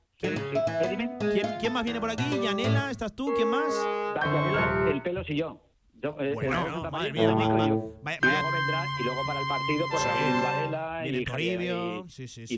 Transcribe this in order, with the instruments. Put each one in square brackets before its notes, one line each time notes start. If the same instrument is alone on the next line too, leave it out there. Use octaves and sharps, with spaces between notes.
[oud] F#3
C#3
E4
E3
B3
G#3
F4
A4
E2
B2
G3
A2
[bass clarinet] C#4 [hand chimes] A#4
[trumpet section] G#3
[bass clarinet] F#2 [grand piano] D3 G6 [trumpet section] C4 C5 C#6
[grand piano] D#1 F3 [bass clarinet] C3 [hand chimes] F6 F#6 C#7
[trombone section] A2
[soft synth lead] C#3 [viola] C6 [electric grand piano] G6
[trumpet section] G3 C5 A5